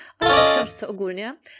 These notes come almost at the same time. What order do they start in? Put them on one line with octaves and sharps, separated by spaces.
A4 F4 C#4 D5 D#5